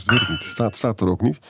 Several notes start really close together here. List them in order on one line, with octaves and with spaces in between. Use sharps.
F6 E7 F#7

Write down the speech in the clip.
Dat weet ik niet. Het staat, staat er ook niet.